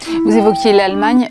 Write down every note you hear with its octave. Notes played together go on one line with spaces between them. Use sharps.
E4
G5
D4